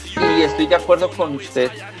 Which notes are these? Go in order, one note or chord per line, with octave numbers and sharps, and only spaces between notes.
D#4
G#4
B4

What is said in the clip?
y estoy de acuerdo con usted